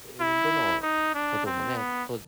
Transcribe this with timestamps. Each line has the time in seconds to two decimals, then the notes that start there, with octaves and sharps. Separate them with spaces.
0.20 E4
0.83 D#4
1.14 D4
1.46 C4
1.77 B3